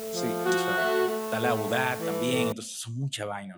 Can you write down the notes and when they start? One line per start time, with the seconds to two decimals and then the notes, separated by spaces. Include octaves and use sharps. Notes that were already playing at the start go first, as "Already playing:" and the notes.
Already playing: A3
0.13 F3
0.45 F#4
0.76 A3
1.07 A3
1.39 A2
1.69 A3
2.00 E3
2.31 A2